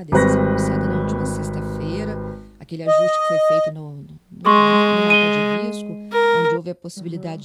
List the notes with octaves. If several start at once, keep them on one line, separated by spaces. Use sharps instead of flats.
G#1 G3 C4 B4 C#6 A#6
D#5
G#3 C6 C#6
D#7 G7
A#4